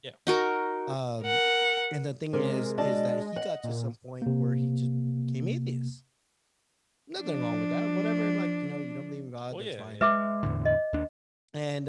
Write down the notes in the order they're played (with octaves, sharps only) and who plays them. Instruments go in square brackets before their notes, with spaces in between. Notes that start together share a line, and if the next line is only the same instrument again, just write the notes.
[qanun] D#4 F#4 A#4
[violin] A#4 F#5
[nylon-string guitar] C3 [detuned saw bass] G#3 [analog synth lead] A#4
[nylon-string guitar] B2 D4 A5 [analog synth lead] D#5
[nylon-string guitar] F#5
[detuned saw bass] A#2
[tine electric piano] C3 A#3
[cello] F3 D4
[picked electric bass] G#3 [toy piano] B4 E5 D6
[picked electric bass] E2 A2 D3
[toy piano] D#5
[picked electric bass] D#2 D4